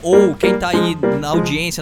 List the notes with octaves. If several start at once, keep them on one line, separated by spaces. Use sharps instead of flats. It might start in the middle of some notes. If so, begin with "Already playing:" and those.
G3 A#3
G3 A#3
F3 G#3
G3 A#3
F3 G#3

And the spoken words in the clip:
ou quem tá aí na audiência,